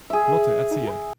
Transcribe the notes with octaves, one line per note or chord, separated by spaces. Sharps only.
G#4 E5